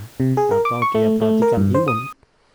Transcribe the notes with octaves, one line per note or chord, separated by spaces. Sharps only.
C3
G#4
A#4
D6
C#6
A3
A3
A#4
G2
C5
D#6